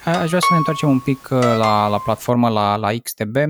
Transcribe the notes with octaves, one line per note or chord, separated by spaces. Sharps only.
D#6
C#6
E5
C6